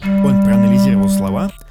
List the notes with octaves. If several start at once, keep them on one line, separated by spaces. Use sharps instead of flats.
G3